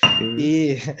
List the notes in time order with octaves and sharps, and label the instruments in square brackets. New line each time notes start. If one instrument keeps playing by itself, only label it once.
[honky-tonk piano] F7